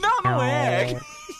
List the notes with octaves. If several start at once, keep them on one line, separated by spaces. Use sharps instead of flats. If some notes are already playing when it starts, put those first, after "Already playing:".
B2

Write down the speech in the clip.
Não, não é.